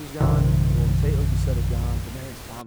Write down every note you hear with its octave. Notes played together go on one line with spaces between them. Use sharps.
A#1 F#2 C3 D#3